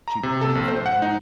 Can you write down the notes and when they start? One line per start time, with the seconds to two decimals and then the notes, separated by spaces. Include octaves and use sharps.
0.08 A#5
0.23 C3
0.41 A4
0.55 A#1
0.68 C5
0.86 F#5
1.02 D#4